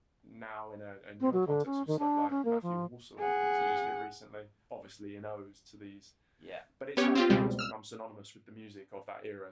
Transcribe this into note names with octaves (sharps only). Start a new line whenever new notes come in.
C4
F#3
D3
C#4
D#3
D4
C#4
A#3
F3
G#4 F#5
B3 C#4 G4 C#5
C4 F4 G4
C#2 B2 G3 G#3 C4
E6 F6